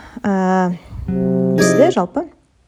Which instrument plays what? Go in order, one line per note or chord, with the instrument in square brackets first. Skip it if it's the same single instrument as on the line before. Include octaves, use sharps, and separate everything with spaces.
[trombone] C3 [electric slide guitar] F#3
[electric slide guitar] D#4 E4 [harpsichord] G#4 D5 D#5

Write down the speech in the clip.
ә, бізді жалпы